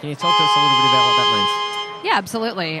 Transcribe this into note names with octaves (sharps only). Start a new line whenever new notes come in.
G#4 C6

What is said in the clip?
Can you talk to us a little bit about what that means? Yeah, absolutely.